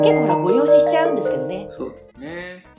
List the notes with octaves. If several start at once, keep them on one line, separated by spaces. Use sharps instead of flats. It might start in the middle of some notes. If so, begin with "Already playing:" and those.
Already playing: D#3 D5
F#5
A#5
D#3 A#4
D5
F5
A4
C5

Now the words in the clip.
結構ほら、ご利用ししちゃうんですけどね。そうですね。